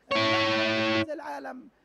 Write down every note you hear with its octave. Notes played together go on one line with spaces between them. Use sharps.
E4 C#5